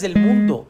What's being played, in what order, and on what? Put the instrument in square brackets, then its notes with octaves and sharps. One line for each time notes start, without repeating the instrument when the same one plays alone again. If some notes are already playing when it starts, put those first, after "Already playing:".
[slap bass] G#3